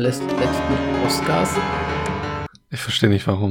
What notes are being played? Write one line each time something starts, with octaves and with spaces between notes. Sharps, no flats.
C#3
F#3
D4
D#2
D#4
D#2 D4
C#3
F#3
G#4
D#2 A4
D3
A4
F1
G3 G#4
D#2
D3
G2
D3